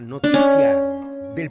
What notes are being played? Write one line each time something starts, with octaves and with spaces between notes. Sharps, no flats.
D4
C#4